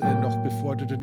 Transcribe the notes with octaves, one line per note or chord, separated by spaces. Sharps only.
A2 F#3 A#3 G5